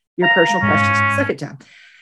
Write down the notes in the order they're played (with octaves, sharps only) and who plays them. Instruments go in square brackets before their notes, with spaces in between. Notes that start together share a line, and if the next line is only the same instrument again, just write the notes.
[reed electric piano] F5 [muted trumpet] A#5
[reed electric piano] G#2 [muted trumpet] C#4